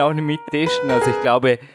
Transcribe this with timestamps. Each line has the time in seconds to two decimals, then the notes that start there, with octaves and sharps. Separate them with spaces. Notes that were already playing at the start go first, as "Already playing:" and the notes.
Already playing: A#4
0.66 B4
0.89 A#4
1.01 G#4